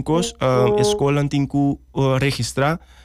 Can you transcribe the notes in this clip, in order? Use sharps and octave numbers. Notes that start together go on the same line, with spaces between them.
A#3
G#3